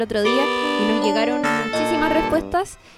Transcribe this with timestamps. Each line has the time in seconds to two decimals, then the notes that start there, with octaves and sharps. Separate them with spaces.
0.25 B3 G4 A#4 D5
0.63 D4
1.02 C#5 A5
1.43 D3 A#3 A4 A5 A6
1.73 A#2 D#5
2.14 G2